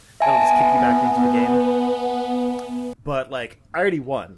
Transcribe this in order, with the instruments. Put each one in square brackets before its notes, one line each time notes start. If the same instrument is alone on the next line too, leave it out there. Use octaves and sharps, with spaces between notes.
[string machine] B3 [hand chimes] E5 G#5 A5